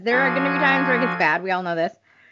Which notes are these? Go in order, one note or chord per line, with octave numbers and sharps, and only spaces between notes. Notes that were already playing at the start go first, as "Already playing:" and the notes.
F3 D4 F#4 A4 G#5 G#6